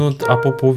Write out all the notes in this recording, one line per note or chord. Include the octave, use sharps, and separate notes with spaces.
A#4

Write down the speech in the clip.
um. und, apropos,